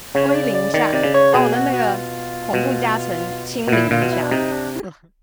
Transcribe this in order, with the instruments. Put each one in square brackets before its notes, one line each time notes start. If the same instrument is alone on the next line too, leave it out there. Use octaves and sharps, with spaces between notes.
[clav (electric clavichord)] C#3 [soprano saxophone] C#5
[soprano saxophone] D5
D5
[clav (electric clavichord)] D#3 [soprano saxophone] D5
[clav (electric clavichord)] C3 [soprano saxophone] D5
[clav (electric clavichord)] C#3
[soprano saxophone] C#5
[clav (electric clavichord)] B2 [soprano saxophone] G#4
[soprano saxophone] F#4
F#4
F4
[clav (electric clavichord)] B2
B2
[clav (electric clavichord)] A#2 [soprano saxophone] E4
[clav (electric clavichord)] A#2 [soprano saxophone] F4
[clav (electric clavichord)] B2
[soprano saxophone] E4
D4
[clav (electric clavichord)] C3 [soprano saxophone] D#4
[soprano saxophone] D4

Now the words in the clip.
归零一下，把我的那个恐怖加成清零一下。